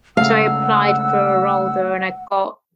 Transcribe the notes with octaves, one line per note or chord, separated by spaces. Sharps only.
C#3 G#3 A3 F5 F#5 E6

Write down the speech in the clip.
so I applied for a role there and I got